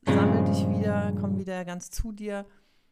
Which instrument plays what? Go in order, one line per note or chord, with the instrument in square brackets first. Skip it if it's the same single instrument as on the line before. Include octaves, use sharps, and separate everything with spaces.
[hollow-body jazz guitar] G2 A#2 C#3 F3 G#3 C4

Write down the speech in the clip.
sammel dich wieder, komm wieder ganz zu dir.